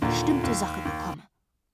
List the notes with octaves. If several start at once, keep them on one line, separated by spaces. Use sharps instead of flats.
D#2 A#2 D3
D#2
D#2